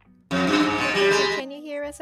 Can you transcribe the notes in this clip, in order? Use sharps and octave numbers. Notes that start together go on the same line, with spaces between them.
F2
G2
G#2
B2
G3
G#3